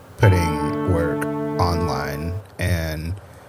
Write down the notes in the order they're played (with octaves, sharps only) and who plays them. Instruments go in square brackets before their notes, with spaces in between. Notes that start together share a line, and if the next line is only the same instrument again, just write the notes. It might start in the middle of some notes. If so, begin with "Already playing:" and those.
[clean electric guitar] D3 A4 [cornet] A3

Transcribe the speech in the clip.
putting work online, and